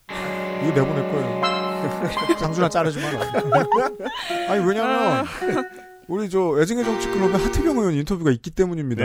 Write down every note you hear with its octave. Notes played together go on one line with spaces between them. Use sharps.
F#3 G#3 D4
F5 C6 E6
C6
G#4
F4
F#4
A#2 G4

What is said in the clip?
이거 내보낼 거예요. 상준아 자르지 마라. 아니 왜냐면 우리 저 애증의 정치 클럽에 하태경 의원 인터뷰가 있기 때문입니다.